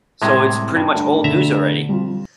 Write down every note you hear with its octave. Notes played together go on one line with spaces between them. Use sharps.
C2 A2 C3 G#3
G2
D2
B2 D3 E5 A#5
F2 G3 F4